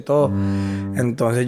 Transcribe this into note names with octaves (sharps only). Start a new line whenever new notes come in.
G2